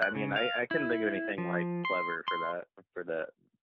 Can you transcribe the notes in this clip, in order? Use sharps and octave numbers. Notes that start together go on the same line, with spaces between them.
F#6
C#3
F5
E4
F3
C6
C6